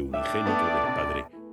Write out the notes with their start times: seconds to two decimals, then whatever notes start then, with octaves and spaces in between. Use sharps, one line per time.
0.13 D4 E5 G5 D6
0.46 A3 B3 D5 E5 A5
0.83 A#1 C3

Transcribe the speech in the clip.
unigénito del Padre,